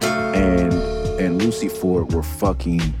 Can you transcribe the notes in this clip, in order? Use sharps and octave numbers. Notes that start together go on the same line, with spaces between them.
F#2 A3 F5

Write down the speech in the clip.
and and Lucy Ford were fucking